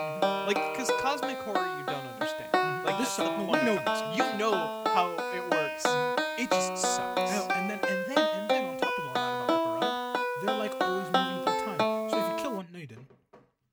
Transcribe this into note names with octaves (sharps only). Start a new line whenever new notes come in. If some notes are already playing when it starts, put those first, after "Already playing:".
Already playing: D#3
G3
D#3
B4
C4
F#4
C4
D#4
F#4
G3
E3
D#4
A3
C4
A3
A4
B3
D#4
B3
D#4
F#3
B3
F#3
G4
C5
D#4
C4
B4
B3
E4
B3
B4
C4
F#4
C4
A4
A3
E4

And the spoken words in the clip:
Mm-hmm. Like because cosmic horror you don't understand. Mm-hmm. Like This that's sucks. the No, point. know of this, You know how it works. Mm-hmm. It just sucks. Know, and then and then and then on top of all that about the Harad, they're like always moving through time. So if you kill one, no, you didn't.